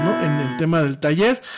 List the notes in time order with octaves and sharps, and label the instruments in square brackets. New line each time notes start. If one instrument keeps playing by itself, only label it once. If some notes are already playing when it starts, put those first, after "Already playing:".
Already playing: [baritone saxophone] B2 [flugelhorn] E4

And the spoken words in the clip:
¿no? En el tema del taller